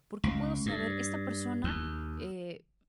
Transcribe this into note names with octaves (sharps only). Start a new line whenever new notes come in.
C#2
G2
D#2